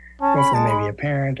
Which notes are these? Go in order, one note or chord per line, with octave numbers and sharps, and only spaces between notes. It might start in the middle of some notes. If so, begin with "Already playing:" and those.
C#4 A5
B5
G#3 A5
B5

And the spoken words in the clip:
hopefully maybe a parent